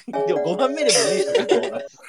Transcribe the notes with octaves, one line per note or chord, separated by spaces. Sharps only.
C#4 G#4 C#5 E5 G#5
D5 F#5
C#5 E5
D5
C#4 G#4 C#5 D5
D5
C#5 E5
C#5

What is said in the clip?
でも5番目でもねえとかどうだ